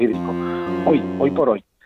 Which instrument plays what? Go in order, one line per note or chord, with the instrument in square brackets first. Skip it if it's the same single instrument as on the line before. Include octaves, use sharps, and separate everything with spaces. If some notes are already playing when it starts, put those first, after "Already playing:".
[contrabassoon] F2 [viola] F3
[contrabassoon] F#2